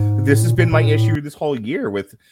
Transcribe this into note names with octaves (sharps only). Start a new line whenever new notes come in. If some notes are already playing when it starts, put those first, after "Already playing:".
Already playing: G#2
A2
A#2
A#2
A#2
A2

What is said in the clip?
this has been my issue this whole year with